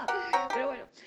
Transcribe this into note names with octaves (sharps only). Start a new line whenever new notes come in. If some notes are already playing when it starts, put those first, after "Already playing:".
F#4 G4 A#4 F#5
C4 C#5 F#5 A#5
G4 A#4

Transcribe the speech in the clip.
Pero bueno,